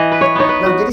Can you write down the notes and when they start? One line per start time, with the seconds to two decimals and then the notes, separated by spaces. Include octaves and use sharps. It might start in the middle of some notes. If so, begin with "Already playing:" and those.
Already playing: E3 D#5
0.12 B4
0.21 C#5
0.35 B3 D#4 C#5
0.49 B4
0.66 F#4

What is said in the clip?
Nah, jadi